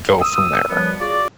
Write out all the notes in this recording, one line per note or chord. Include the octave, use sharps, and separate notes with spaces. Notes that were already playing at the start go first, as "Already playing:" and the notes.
D#6 E6
F#2 F3 G3 B3
F4 F#4 G#4 D5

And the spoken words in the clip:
go from there.